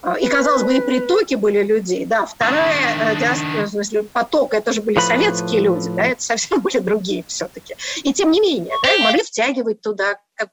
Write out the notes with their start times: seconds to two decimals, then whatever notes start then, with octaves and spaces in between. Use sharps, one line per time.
0.19 B4
2.41 D#3 D4
4.97 A2 F3 B4 B5
8.71 C#6
8.85 G4 C5
9.01 F5